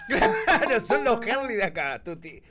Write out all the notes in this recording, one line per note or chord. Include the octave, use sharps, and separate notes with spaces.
A4
E3
F4
G#4
A#3
C#4